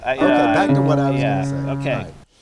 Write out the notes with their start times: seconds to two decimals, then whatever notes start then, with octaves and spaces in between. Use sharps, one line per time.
0.21 D4
0.69 C#3